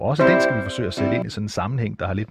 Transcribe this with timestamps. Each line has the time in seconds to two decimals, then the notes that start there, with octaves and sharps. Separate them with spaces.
0.19 G3 C4 E4 C5
0.97 G3 C4 E4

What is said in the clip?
Også den skal vi forsøge at sætte ind i sådan en sammenhæng, der har lidt